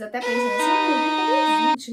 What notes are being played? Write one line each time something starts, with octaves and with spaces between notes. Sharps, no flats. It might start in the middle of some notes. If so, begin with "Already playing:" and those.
B4
D#4